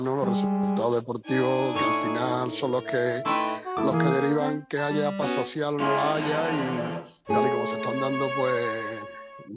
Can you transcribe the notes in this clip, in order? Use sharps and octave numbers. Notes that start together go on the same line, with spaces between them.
G3 G#3
D4 D#4 G#5
A2 C#5
A#4
E5
A3 D#4 E4 B4 G5 C6
F#4
A3 E4 A4 D6
E3 A#3 G#4
G6
C4
A5
G3
B3 C#4 F#4
G#3 C#4 E4 F4 G#4
E2 D3 F3
A3 G#4 C#5